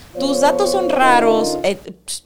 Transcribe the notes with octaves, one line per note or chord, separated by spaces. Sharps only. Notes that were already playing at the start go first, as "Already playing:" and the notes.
F2 B3 F4 C5 C#5
D3 C#4 D#4 F4 A#4 D#5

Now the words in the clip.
Tus datos son raros. eh,